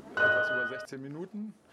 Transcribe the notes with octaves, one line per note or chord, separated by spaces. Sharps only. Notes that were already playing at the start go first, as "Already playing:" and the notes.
D#5 F#6